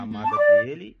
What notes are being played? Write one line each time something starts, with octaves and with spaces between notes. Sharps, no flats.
A5
D6
D5